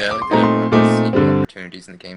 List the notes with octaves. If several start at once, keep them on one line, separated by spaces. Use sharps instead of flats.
D6
C6
A#2 A3 C4 D#4 A#5
C6
A#2 A3 C4 D#4 D6
G2 D3 G3 C4